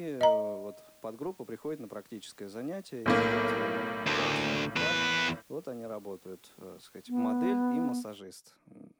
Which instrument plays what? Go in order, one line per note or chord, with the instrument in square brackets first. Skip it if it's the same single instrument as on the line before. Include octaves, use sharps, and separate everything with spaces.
[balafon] D#5 A#5
[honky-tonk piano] B1 A2 A#3
[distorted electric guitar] D2
E2 B4
[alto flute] B3